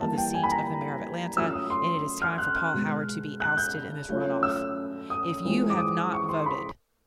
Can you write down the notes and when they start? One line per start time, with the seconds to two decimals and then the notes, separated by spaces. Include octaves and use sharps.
0.01 E3 G3 A#3 A5
0.17 G5
0.34 G#5
0.43 B5
0.51 A#5
1.37 F#3 A3 C#4 F4 E6
1.53 D#6
1.70 C6
2.22 F6
2.38 F#6
2.56 F#6
2.73 B2 G#3 B3
3.40 F#6
3.57 G6
4.08 F#3 A3 C#4 F4
4.43 E6
5.10 D#6
5.45 E3 G#3 C4 F4
5.70 D6
5.78 D#6
6.13 C#6
6.29 C6
6.46 B5